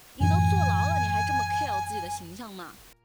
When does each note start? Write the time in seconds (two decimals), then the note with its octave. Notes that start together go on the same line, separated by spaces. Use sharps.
0.20 F#2 A2 E3 G#5